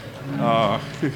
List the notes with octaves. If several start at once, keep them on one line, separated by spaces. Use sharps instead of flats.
C#3
C#4
D#3
G#3
C#3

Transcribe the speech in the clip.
uh,